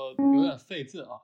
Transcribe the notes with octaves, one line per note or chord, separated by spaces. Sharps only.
C#4